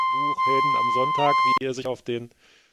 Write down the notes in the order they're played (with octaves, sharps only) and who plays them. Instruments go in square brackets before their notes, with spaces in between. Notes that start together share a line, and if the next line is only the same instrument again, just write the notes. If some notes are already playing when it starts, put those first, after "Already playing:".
Already playing: [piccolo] C6
C6
A#5
C6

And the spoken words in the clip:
Buch Helden am Sonntag, wie er sich auf den